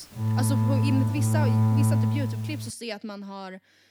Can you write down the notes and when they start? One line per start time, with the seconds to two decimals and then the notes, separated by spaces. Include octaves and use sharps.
0.16 A2
1.12 A2